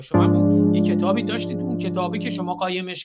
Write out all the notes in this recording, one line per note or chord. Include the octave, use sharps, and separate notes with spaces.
G#2 F3 G#3 D4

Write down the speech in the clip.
شما اون یه کتابی داشتید تو اون کتابی که شما قایمش